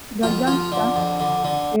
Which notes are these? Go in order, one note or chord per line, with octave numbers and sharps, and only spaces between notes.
F2 F4
F3 F4
D3
F2
D3
D3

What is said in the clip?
garganta, en